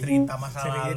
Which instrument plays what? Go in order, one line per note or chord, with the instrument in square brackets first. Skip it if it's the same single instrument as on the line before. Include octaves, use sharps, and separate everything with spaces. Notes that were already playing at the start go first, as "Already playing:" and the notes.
[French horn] C#4